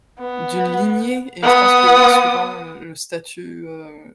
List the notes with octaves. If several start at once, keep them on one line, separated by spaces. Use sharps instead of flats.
B3
B3 D#6